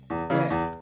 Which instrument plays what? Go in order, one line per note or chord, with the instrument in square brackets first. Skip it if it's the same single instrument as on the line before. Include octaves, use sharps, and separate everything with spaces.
[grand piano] E2
C#3 E3
E2